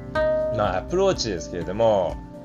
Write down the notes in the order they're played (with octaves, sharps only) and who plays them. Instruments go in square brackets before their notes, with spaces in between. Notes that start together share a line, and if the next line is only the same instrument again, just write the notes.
[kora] D#4